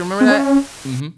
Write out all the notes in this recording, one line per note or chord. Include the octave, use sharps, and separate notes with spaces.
C4
B3
C#4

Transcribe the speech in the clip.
Remember that? Mm-hmm.